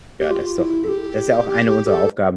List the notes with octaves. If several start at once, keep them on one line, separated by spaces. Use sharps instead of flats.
G4
F4
E4
A4
G4
A4